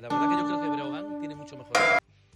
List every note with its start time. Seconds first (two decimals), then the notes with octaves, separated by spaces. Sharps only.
0.10 D4
1.75 E4 E5 F5